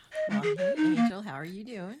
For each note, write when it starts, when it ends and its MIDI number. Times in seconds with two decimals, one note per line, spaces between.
0.13 0.28 75
0.30 0.38 56
0.43 0.52 68
0.58 0.74 73
0.76 0.94 63
0.96 1.05 58